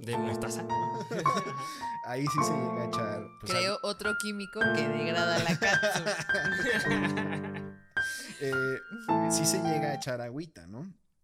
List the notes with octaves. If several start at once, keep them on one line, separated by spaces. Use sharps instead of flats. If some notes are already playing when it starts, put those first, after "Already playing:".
A#2 A3 A5
A#5
C#6
A#5
D6
A#2 F3 A3 C#6
D6
E6
F6
A#2 A3 G6
F6
A6
G6
G6
A6
G6
A6
G6
A6
G6
G2 D3 G3 A#6
G6
F6
A2 E3 A3 A5
G5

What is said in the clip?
De mostaza. Ahí sí se llega a echar. Pues, Creo otro químico que degrada la katsu. eh, sí se llega a echar agüita, ¿no?